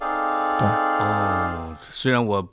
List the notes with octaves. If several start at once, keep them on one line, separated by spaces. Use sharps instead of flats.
C4 D#4 G#4 A4 D5 F5